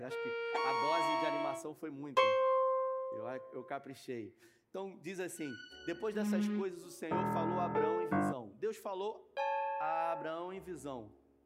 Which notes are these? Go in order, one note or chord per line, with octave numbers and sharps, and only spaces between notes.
A#4
A#5 C#6
E4
C5 C#6
F#6
G#3
E1
A4
G1
C#5 G#5 A5